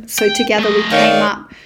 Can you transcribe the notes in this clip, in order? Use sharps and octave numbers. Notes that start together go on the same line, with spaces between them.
G5
A3 D#5
D#3 C#5 D5 F5